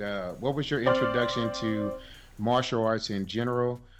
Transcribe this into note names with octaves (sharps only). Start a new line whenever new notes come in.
C4 D5 C6 F6